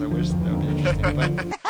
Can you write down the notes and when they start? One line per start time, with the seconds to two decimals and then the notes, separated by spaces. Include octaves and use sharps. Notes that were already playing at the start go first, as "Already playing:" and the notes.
Already playing: D2 D3 D4
0.11 F3
0.30 F2 D#3
0.41 E3
0.49 D#2 D3 D#3
0.68 D3
0.86 F#1
1.06 D3
1.24 F3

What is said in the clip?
I wish that would be interesting. But